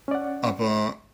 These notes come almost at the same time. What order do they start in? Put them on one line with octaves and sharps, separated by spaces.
C#4 D5 F#5